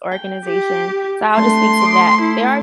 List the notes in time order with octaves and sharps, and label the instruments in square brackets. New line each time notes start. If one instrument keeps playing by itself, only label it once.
[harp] G5
[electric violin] G4
[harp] A3 C4 D4 [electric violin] C6
[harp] D6 D#6
[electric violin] E4